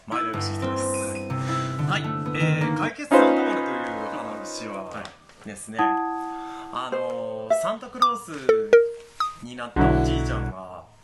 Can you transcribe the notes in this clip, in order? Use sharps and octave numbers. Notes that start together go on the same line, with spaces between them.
E4
G1
C4
D#7
D#7
C3
E4
D3
A3
B3
D#3
A#3
C#4 D#4 F4 B4 C5
E4 F#5 A5 D#6 G#6
C5
E5
D6
A4
A#4
D#6
B1 B2 D3 F#3 E4